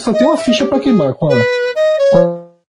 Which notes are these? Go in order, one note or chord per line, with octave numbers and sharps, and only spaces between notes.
D#5
E5
D#5
G4
G#4
G#4
B4
D#5
C#5